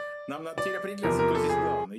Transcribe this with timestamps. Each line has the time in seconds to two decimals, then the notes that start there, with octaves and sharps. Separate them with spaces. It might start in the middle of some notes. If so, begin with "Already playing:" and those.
Already playing: D5
0.58 D5
1.03 E2 C3 F3 A#4
1.19 A#4
1.35 A4
1.49 G#4